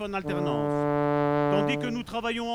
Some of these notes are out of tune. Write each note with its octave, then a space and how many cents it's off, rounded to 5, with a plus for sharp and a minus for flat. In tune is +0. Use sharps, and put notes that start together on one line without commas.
D3 -10